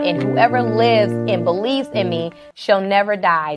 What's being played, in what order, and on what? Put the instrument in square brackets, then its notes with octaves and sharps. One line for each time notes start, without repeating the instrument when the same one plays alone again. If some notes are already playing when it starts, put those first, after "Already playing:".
Already playing: [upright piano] D4
[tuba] C3
A#2
A#2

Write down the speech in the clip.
And whoever lives and believes in me shall never die.